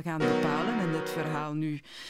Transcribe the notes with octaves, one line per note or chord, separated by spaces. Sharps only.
D#3 F#3 B3 F#4 A#4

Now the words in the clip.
gaan bepalen. In dit verhaal nu